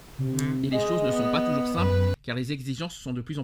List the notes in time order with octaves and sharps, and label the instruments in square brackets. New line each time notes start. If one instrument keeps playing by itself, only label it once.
[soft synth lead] C3
[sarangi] G#3 [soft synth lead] D#5
[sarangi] B3
[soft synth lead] F#2 [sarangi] B4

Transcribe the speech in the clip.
Mhm. Et les choses ne sont pas toujours simples, car les exigences sont de plus en